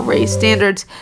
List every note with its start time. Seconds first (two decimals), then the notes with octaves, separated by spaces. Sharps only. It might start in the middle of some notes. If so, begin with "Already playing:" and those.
Already playing: G3
0.11 G2 D5
0.31 C5